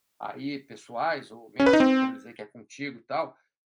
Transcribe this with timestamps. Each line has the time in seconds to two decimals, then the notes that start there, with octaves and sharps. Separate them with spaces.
1.60 C#4
1.66 B4
1.73 D#4
1.80 C4